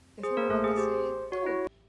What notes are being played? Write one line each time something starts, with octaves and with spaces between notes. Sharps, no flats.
G#4 C5
A#3 A#4
A3 A4
G#4
G4 C5
F#4 C#5
E4